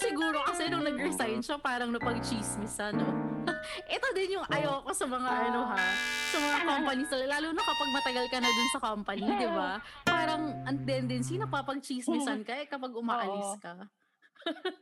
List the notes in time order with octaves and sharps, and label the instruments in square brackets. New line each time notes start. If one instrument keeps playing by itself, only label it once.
[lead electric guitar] G4
G#5
C#5
F4
C#3
D4
F#2
B2
[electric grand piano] B1 B3 C#4 A5 B6
D#3 A3 A#3 C4 D4
D#5 F#6 A6
D3 E3 D#5 A5
[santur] B3 A4 A5
[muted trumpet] D4 [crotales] G#6
[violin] A#5
A#5 C6
[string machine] C3 [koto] F4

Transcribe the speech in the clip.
siguro kasi nung nag-resign siya, parang napag-chismis no? Ito din yung ayoko sa mga ano ha, sa mga companies, lalo na kapag matagal ka na dun sa company, di ba? Parang ang tendency na papag-chismisan ka eh kapag umaalis ka.